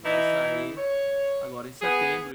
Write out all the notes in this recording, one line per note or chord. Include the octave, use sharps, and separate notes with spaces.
E3 D#4 E4
C#5
B3 G#4